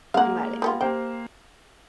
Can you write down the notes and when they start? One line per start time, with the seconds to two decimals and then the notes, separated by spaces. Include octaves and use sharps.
0.14 G#3 A#3 F5 F#5
0.62 G3 B3 F4
0.81 A#3 G4 C5 G5